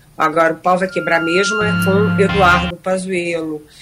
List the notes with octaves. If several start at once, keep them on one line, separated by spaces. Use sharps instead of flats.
F6
G#2 F3
E1 D#2 D3 C4 F4